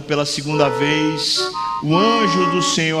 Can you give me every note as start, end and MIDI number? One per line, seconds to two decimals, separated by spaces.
0.50 1.21 69
0.50 1.21 71
0.50 1.21 82
1.36 1.47 66
1.36 1.47 74
1.36 1.47 85
1.36 1.47 89
1.52 1.79 82
1.52 1.79 84
1.52 1.79 87
1.92 2.72 61
1.92 2.72 62
1.92 2.72 85